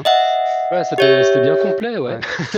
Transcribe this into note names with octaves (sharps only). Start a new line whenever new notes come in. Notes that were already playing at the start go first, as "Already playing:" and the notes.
D#5 E5 F#5
G4 C#5 E5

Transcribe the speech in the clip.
hein. Ouais, c'était c'était bien complet, ouais.